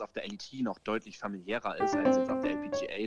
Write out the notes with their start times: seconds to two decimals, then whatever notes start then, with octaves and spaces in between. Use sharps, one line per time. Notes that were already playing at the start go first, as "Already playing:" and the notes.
1.80 G4
1.93 D4
2.05 C4
2.29 C4
2.43 D4
2.72 C#5